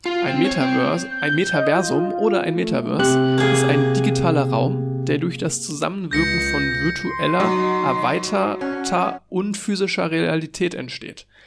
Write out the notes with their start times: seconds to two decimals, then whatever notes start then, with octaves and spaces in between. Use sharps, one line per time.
0.06 F4
0.28 C4
0.45 C#5
0.61 C4
1.11 G6
1.54 D#5
1.75 F4
2.55 A3
2.99 C3 G4 F#6
3.38 A#3 G#4
6.11 C#2 G6 A#6 C#7
7.07 C6
7.40 F#3 D#4
8.61 C#4 F#5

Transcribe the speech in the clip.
ein Metaverse, ein Metaversum oder ein Metaverse ist ein digitaler Raum, der durch das Zusammenwirken von virtueller, erweiterter und physischer Realität entsteht.